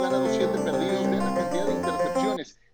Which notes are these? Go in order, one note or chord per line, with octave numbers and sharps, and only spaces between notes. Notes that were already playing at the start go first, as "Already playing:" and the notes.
Already playing: C4
C3
A3
C2
D4
C3
G3
C2
F4
F3
D4
F2
F4
F3
C4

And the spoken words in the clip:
ganados, siete perdidos. Vean la cantidad de intercepciones.